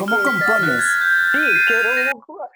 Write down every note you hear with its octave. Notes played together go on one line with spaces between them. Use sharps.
F6
B6
A6
F#6
G#6
G6
A6
D#7
C7
F7
A#6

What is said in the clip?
¿Cómo compones? sí, quiero o